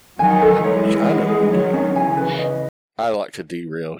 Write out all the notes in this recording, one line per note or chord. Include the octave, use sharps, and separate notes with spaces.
D#3 F#3 G#5
A4
E3 G#3 C#5
E4
F#5
G#4
D#3 F#3 C#5
C#4
C#3 E3 G#5
B4
D#5